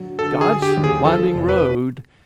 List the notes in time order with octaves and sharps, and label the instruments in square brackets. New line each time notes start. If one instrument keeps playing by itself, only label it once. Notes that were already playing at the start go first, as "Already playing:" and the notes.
Already playing: [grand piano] D3 F#3
[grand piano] D3 [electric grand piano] A4
[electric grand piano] G#4
[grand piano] D3
[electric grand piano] G4
[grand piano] D#2
[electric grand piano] G#4
[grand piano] F3 [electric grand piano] A4
[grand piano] F1
[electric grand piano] B4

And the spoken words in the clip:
God's winding road,